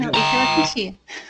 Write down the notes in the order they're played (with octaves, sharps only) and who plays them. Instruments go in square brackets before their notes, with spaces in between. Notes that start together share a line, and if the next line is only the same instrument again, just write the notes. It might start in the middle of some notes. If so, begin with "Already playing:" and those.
[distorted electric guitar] G5 A#5